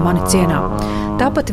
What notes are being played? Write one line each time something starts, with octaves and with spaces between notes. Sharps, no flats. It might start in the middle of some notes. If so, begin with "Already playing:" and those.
Already playing: F#2
G#2